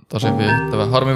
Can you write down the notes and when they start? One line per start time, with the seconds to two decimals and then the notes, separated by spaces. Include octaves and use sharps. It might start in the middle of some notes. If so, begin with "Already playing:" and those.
0.22 C#3 A#3 G5
0.47 C#2 D3 D#3 C4 G4